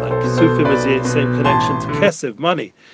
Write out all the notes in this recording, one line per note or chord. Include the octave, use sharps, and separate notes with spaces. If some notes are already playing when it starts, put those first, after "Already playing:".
Already playing: B1 A4 C5
A4 C5
B2
A4 C5
B1 B4 D5
B2
A1 A5 C6
D3